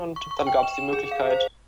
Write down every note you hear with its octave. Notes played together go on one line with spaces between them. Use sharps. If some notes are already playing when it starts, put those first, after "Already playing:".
C#6
C#6
G5
E7
E7
G#4
F5
C5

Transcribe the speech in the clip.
Und dann gab es die Möglichkeit,